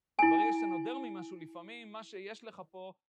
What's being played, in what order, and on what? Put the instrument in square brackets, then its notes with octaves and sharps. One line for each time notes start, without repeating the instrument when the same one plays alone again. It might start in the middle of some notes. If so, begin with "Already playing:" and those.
[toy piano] E4 G#5